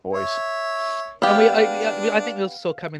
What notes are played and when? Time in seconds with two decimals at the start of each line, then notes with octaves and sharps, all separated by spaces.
0.13 C#5 E5
1.22 B3 D4 G4 F5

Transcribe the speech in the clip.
voice And we, I, I- think we also saw coming